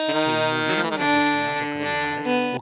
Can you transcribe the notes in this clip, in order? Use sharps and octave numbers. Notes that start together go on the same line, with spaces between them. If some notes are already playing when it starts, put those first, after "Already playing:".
Already playing: D#4
D3
D#3
F#3
F3
E3
D#3
D3 D4
D4
B3